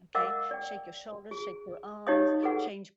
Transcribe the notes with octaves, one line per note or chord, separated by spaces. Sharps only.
A#4 D#5 F5 F#5 D6 E6
D5 G5
G#4
D#4 G4 C#5 D#5 F5 D#6
G#4 A4 B4 F#5